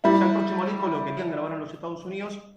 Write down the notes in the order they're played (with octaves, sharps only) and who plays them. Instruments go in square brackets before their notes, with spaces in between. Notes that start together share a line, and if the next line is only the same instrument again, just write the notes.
[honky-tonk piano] G3 E4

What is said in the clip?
ya el próximo disco lo querían grabar en los Estados Unidos